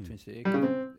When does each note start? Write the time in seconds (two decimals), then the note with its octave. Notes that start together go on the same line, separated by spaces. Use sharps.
0.45 G3
0.54 C#3
0.63 C4